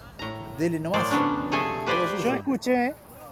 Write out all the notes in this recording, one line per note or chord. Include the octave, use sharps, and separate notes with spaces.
A2 A#5
A2 F#3 G#3 A#3 C5 D5
D3 F#3 B3 C#4 D4
C3 F3 A3 G#4 A4 G#5
G4 B4 C5 D5 G5 G#5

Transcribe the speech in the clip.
Dele nomás. Todo suyo. Yo escuché,